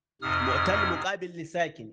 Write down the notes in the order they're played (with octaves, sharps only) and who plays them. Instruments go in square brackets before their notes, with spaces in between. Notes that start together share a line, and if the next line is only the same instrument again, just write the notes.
[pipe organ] F2 G#2 C3 D#6 F6